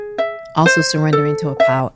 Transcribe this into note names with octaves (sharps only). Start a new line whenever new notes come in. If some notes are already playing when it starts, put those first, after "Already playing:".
Already playing: G#4
E5
C5
A4
E5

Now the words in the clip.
also surrendering to a power,